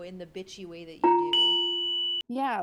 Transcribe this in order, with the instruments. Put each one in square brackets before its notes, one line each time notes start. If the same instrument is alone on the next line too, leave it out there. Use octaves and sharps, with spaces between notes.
[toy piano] F4 A#5
[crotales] F#7